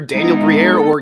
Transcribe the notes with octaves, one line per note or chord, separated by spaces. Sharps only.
G#3 B3 D#4 E4
A4